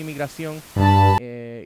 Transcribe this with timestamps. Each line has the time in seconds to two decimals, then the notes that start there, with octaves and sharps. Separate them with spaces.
0.76 G2 A5 B5